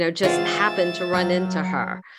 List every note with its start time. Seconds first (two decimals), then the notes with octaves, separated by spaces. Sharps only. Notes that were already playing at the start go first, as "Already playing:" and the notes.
0.23 E3 F#3 G#3 C4 F4 E5 A6
1.13 F#2 F#3 F5 G5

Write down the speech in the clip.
know, just happened to run into her.